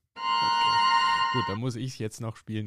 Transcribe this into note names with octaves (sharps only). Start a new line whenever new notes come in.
A#5 C6 F6 F#6